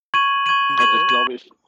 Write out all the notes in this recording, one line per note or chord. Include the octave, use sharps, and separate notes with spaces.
C#6 G#6 D#7 F#7
C#6 G#6 D#7 F#7
C#6 G#6 D#7 F#7
C#6 G#6 D#7 F#7